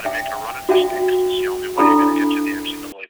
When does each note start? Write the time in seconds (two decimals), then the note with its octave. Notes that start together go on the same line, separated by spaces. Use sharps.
0.05 E5 G5
0.69 F#4 E5 F5 G5
1.78 D4 E4 A4 F5 B5